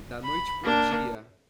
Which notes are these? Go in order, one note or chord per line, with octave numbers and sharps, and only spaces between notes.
B5
A#3 D4